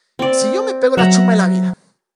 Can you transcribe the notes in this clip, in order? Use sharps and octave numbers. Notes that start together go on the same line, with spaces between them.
C4 D5
F#3 E5 F#5 A#5